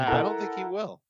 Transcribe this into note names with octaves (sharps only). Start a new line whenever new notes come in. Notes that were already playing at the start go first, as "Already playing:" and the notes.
E4 A4 A#4 F#5 A5 A#5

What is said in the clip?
I, I don't think he will.